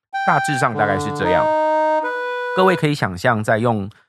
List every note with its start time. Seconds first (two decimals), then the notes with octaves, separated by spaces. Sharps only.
0.14 G5
0.73 D3
1.24 D#4
2.03 B4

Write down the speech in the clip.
大致上大概是这样。各位可以想象，在用